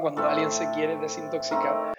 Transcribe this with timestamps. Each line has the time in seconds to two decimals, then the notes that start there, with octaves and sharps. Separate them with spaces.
0.17 A2 A3 C4 A4
1.51 D#3 A3 C4 A#4